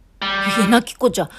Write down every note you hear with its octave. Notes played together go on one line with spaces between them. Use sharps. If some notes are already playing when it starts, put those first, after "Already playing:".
G3